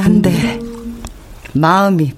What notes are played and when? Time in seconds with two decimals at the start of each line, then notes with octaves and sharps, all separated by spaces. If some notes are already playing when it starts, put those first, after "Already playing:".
0.06 F3
0.15 G#3
0.24 C#3
0.33 A3
0.42 A#3